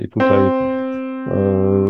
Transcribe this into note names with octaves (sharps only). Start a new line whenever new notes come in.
C4